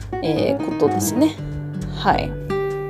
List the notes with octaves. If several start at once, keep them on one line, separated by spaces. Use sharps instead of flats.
F#4
E4
G#2 D#4
C#4
D#3 D#4
D#4
G#2 F#4
D#3 E4
D#4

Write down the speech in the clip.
えー、ことですね。はい。